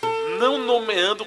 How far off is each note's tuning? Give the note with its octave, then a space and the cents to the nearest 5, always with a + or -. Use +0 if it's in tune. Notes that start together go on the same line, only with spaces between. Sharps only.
A4 +35